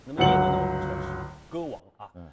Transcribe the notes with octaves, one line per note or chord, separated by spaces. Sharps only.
G1 C#2 F#3 F#5 C#7 F#7